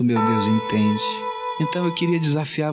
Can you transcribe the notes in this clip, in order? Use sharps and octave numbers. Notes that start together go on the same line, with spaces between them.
A4 B4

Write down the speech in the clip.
o meu Deus entende. Então eu queria desafiar